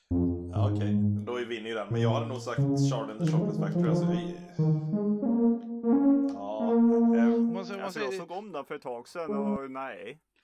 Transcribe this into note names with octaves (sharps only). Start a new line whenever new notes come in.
F2
G#2
A#2
C#3
F3
D#3
F3
G#3
D#3
F3
D#3
F3
D#3
G#3
C#4
A#3
A#3
C#4
A#3
G#3